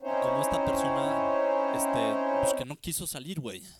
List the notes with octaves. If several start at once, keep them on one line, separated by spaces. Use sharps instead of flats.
C4 C#4 D#4 E4 C5 C#5